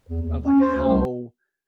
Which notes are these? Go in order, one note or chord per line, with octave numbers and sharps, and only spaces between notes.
E2
D#2
C#4
C5
D2
C2